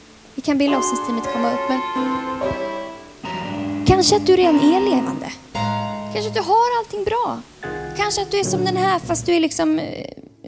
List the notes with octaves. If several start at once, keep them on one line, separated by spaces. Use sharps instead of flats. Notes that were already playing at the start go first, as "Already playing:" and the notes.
D4 F#4 G#4 C6
C#4 F4 A4
E3 C4
G3 E4 G4 C#5
E2 G2 F#3 G3 A#5
G#2 D4
C4 F#4 A#4 C5 A#5
A2 G#3 F5 F#5 A#5
C2 D#3 F4 G#4 F#5 A6
A#2 D3 F#3
C2 A#2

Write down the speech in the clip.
vi kan be lovsångsteamet komma upp, men kanske att du redan är levande. Kanske att du har allting bra. Kanske att du är som den här fast du är liksom eh,